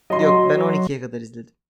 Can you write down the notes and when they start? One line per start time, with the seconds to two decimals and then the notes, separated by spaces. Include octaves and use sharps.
0.10 F#3 D#5 C6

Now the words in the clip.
Yok ben 12'ye kadar izledim.